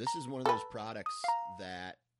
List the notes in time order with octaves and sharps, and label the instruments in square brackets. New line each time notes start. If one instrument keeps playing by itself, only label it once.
[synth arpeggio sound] A#5
[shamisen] A4 B4
[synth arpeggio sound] D#6
F5 A#5